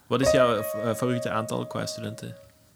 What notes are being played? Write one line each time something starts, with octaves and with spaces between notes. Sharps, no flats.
C#5 D#5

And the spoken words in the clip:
Wat is jouw favoriete aantal qua studenten?